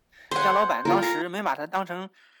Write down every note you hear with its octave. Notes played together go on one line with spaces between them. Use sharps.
C5 F#5 G#5 C6
F4 A#4
A#5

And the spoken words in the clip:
店老板当时没把它当成